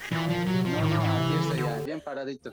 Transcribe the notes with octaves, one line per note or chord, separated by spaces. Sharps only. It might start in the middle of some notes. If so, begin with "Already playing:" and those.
A#2 E3
F3
F#3
C3
B2 F3
G#2
A2
D#3
A2
G#2 E3
C3
C#3
D3
D3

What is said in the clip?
No, no, aquí estoy ya, bien paradito.